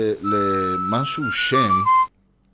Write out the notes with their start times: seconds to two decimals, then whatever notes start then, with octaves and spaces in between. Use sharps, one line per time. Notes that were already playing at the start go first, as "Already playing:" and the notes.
0.25 E6
1.21 F6
1.37 F#6
1.54 D6
1.69 D6
1.85 C6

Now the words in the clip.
למשהו שם,